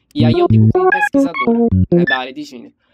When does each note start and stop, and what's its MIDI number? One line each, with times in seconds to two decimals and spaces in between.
0.20 0.32 46
0.34 0.46 65
0.50 0.70 45
0.75 0.90 66
0.92 1.07 80
1.14 1.27 61
1.34 1.45 85
1.47 1.68 58
1.72 1.84 42
1.92 2.04 53
2.07 2.17 93